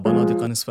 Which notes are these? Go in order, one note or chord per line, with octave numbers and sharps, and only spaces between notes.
F3 G#3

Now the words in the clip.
بنادق نصف